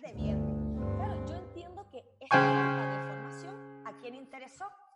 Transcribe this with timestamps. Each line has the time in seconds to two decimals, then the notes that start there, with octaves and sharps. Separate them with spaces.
0.12 G1 D2
0.76 G2 C4
2.31 C#3 C5 G5 G#5 C#6